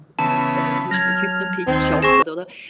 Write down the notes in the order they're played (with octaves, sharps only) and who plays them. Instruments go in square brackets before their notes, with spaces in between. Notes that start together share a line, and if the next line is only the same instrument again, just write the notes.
[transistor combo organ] C#3 E3 B3 [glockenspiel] A5
[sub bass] F#3 [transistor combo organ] F6 [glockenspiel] G#6 A#6
[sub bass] D#2 [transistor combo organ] D#3 [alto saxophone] C4
[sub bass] F#1 [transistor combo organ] C4 [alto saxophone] G#4 [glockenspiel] C#6 A#6 E7